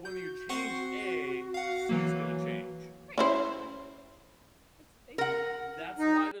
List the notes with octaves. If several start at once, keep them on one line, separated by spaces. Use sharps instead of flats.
F#4 G6
C4 F#5 C#6 C7
F5 F#5
E3 F#3 A#3
C#4 E4 C5
A#4 F#5
D#4